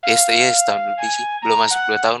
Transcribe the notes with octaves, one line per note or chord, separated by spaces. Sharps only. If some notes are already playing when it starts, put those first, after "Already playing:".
F5
G#5
A#5
F#5